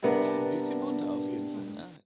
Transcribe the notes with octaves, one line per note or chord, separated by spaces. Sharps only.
G2 C3 G3 B3 D4 A#4